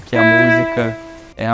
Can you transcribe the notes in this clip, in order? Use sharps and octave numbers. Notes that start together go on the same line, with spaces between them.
E4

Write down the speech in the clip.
que a música é